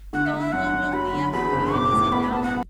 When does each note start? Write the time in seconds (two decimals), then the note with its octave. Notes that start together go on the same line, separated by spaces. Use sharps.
0.13 D3 F#5
0.26 E5
0.33 D3
0.40 E5
0.52 F#2 F#5
0.73 F#2
0.93 F#4 B5
1.13 D3
1.33 E2 B5
1.52 F#1
1.73 B1 D6
1.92 A2
2.12 B3 B5
2.23 B5
2.32 B3 A5
2.43 F#5